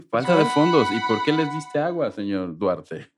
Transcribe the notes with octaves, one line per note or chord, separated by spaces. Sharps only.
F#5 B5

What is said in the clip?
Falta de fondos. ¿Y por qué les diste agua, señor Duarte?